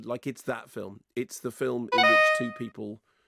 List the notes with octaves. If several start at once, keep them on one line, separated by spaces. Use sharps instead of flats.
B4
F#5
D#5